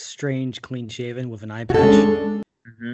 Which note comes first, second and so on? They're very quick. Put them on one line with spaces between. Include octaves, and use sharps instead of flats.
F#4 A4 C#4 G#3 D4